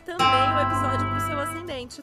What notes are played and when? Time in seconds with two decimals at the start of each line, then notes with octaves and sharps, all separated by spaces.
0.19 G1 C4 E4